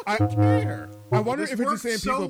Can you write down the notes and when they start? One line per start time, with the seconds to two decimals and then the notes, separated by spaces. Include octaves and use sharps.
0.20 G#2
0.35 G#2
1.12 B2